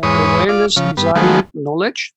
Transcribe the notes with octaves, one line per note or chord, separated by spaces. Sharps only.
E2 G#2 B4 C#5 D#6
F4 D5
C#3 F3
G2 B3
D#3 F3 F#3 G#3 A3 B3